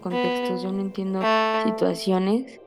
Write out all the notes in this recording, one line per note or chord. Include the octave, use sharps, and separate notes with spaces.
B3
A3